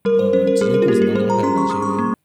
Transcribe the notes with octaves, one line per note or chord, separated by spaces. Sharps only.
G3 A#4
C5
C#4 C5
A#4
G3 G#4
A#4
F4
A#3 G4
G#4
G3 C5
A#5
C#4 C6
C#6
G3 D#6
C#6
A#3